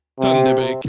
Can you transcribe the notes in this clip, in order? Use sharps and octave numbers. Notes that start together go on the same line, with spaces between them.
C3